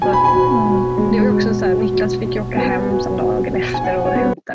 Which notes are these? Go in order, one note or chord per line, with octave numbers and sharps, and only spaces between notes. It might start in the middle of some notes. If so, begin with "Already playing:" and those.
B2 G#5
B5
G#5
B2
B2
G#3
B2
B2
B2
B2
B3 G#5
B2
B2
B2
G#5
B2 F#5
C#5
B3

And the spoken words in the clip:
Så Mm. det var också så här, Niklas fick ju åka hem sen dagen efter och hämta